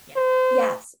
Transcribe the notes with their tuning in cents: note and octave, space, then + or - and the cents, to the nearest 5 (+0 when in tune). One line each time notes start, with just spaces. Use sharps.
C5 -30